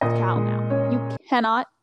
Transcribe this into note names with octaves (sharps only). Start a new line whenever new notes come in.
A#2 D#5
G#3
C#4 C#5